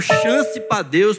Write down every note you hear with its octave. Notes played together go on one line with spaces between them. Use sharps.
A4 D5 D#5